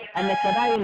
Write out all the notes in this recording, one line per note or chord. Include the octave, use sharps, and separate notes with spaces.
F5 G#5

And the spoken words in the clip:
أن التباين